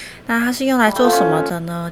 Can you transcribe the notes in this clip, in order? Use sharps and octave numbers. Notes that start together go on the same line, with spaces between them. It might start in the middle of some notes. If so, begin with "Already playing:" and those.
G3
A3
F3
C#4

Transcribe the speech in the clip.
那它是用来做什么的呢？